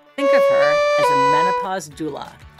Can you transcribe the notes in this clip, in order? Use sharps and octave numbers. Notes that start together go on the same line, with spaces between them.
C#5
D5
B4